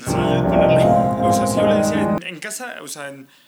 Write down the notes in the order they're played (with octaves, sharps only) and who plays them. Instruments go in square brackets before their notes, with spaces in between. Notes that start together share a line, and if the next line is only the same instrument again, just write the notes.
[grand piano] C2 C3 F3 A#3 D4
[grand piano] C2 C3 F3 A#3 D4 [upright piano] D5
[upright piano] D#5
D#5
[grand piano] A#2 G#3 C4 [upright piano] F5
[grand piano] A#2 G#3 C4 [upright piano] F5
[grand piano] G2 D#3 G#3 D4 [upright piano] D#5
[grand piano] D#3 G#3 D4